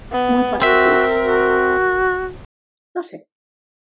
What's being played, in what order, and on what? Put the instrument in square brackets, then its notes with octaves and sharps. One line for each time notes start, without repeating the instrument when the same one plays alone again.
[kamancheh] B3
[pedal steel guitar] C4 E5 [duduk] F#4 [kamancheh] A#4
[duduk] F#4